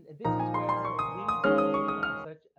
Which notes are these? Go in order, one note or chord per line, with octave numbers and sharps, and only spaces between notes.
A#2 F3 A#3 D#4 A#5
G#5
C6
C6
C#6
D#6
D#6
D#3 G#3 C#4 F6
D#6
C#6
D#6
F6